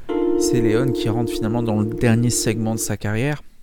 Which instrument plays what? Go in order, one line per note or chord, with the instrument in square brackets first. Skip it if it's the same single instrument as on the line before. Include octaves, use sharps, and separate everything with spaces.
[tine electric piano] D4 D#4 F4 A4 A#4